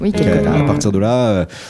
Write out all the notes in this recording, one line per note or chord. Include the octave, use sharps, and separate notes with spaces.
G#3
D3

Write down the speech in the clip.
oui, quelque part. À partir de là,